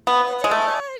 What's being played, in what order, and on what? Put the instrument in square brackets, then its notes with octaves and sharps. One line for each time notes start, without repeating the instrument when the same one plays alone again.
[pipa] B3
G#3
A3